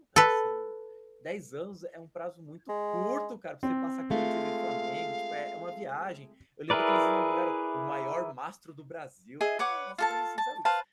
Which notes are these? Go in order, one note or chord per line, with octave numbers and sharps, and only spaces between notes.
A4 B4
G#3
C4
G#3 A3 F4 F5
E4 G#4 A#4 B4 D5
G#4 D#5 E5
B4 C#5 F#5 D6
F4 A4 A5
A5
B4 C5 F5 A5